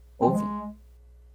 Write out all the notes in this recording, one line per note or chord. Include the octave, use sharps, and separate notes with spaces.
C4
F3
G#3